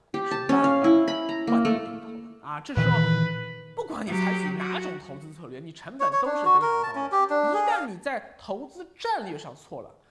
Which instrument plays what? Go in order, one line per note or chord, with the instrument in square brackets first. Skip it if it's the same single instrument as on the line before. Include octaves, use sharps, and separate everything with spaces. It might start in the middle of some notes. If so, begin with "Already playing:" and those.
[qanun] G4
A5
C#4
F5
E4
B5
A#5
A#3
A3
[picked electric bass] A#2 D#3 E3 [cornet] B4
[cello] F#3 G4
F#4
[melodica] C#5
C#5
D4
F#4
A#4
A5
C#4
G4
D4
G#4
F5